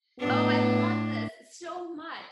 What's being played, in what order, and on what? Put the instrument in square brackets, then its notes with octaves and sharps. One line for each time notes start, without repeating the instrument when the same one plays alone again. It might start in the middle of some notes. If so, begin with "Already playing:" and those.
[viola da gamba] A2 D4 [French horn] B3